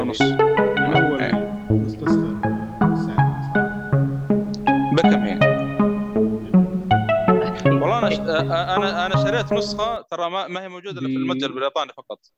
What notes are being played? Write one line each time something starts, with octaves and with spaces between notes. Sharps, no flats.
C#3 F#5
A4
G#3 B4
F#5
C#3 F#5
G#3
A2
E3 G#3
A2 G#5
E3 G#3 F#5
C#3 G#5
G#3 F#5
C#3
G#3
C#3 G#5
G#3 F#5
C#3 D#5
G#3
A2
F#3
A2 F#5
E5
F#3 A4
C#3 C#5
G#3
C#3
G#3
C#3 D#5
G#3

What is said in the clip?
ونص من آه، أول إيه. مستصغر آه، سعرها صراحة. بكم هي؟ نشوف والله أنا ش... آه، أنا أنا شريت نسخة ترى ما, ما هي موجودة إلا في المتجر البريطاني فقط.